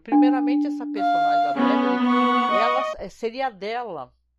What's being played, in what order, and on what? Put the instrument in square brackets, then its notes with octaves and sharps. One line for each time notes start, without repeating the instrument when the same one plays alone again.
[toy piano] D4
[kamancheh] F5
[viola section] B3 [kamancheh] C#4
[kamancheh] F#5 C#6
[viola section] D#5